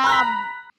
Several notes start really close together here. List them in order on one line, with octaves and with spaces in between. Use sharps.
B5 F#6 A#5 B6